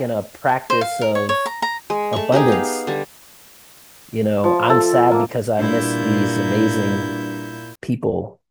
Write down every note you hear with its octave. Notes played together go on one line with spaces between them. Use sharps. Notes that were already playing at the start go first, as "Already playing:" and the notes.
C5
F5
A#4
C#5
C#5
A#5
A#5
G#3
A3 C#6
D#4 G4 G#4 A#4
B3 F5
D3 G3
F3
A4
A#3
G2 A#2 E4 G6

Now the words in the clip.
in a practice of abundance. You know, I'm sad because I miss these amazing people